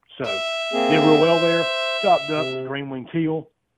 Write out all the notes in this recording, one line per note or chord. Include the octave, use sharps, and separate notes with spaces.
E5
A#3 C4 G#4
C5
C3